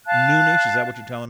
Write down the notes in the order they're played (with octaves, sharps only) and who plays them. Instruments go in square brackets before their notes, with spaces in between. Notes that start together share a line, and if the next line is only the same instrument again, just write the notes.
[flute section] F5 A5 F#6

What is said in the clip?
Noonish, is that what you're telling